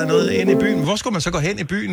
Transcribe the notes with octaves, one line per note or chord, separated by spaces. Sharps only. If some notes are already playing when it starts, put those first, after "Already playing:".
Already playing: C4 D4 D#4
A4
G3 A#3
A#4
A3 C4 G4
A4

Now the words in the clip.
er noget inde i byen. Hvor skulle man så gå hen i byen?